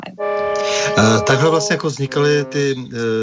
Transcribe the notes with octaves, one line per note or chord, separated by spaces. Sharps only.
G#3 D5
C3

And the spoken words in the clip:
Je. Eh, takhle vlastně jako vznikaly ty e,